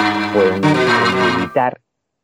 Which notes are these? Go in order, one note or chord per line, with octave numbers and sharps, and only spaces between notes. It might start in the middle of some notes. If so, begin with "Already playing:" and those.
Already playing: G2
D3
B2
A2
B2
A2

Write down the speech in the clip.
fue un, militar